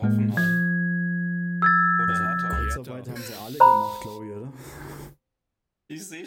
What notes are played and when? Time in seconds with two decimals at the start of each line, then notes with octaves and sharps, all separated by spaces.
0.02 A2 G#3 A#3
0.37 F3 G#6
1.62 E6 G#6 A6
2.52 C#2
3.60 C5 A#5 B5